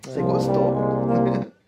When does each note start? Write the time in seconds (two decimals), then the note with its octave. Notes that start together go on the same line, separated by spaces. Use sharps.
0.15 C2 A#2 F3
0.45 G3
0.73 G#3
1.03 A#3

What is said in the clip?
Você Ah. gostou?